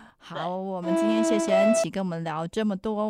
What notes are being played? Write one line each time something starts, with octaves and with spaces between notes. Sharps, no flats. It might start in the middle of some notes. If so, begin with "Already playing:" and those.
E4
E5